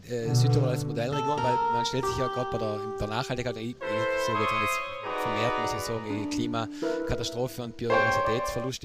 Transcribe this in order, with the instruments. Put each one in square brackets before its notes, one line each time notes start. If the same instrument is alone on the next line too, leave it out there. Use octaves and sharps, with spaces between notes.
[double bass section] B2 D3
[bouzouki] A4
A#4
G4
[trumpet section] E4 A4 B4 C5
C5 C#5 E5 C6 C#6 D#6
D#4 F#4 G#4 B4 D5 A#5
[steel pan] D4
E4 A#4 B4
[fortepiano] C5 C#5 G5
[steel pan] D5 C6